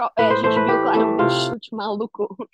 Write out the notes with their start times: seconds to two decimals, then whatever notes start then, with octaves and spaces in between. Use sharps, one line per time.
0.19 A2 B4
0.30 C5
0.43 E3 A3 C5
0.56 B4
0.68 A2 G4
0.94 E3 A3
1.19 C3 F4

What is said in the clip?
é, a gente viu, claro, um chute maluco